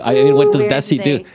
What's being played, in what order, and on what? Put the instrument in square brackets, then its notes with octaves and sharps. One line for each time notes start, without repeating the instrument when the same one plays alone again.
[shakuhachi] G#4